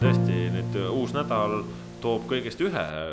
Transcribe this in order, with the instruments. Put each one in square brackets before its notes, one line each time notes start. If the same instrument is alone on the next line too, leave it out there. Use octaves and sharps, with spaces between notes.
[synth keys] A#2 F3